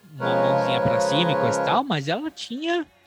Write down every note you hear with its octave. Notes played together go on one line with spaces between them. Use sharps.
C#3 F3 G#3 A#4 B4 C#5